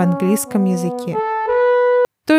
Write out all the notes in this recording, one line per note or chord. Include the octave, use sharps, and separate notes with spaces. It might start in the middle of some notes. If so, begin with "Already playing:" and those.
Already playing: C#4
B3
A4
B4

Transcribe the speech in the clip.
английском языке. То